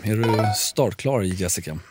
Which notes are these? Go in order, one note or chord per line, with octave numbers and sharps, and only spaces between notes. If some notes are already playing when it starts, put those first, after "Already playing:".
B4
A#4
D5
E5
F#5